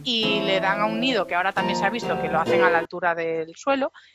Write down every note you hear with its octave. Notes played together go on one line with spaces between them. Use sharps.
E3 F3 C4 E4 C#5
D#2 F3 A#5
D2 F3 F#3 G4
D#4 F4 G#4 A#4 B4 F5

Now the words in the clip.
y le dan a un nido, que ahora también se ha visto que lo hacen a la altura del suelo,